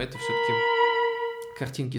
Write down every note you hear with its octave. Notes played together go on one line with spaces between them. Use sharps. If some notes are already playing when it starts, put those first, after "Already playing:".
A#4 B5